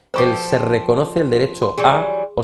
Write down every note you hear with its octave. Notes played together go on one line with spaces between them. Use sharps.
F3 G4 A4 C5 C#6 D6
C6
E3 F#3 G3 G#4